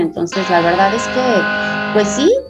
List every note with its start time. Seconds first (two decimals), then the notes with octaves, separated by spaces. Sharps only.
0.33 G#3 C4
1.07 F#6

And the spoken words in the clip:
Entonces, la verdad es que, pues sí,